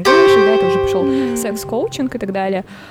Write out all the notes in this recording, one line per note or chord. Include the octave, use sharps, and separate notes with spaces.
G4 C5 C#6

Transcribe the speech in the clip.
игрушек, да, это уже пошел секс-коучинг и так далее.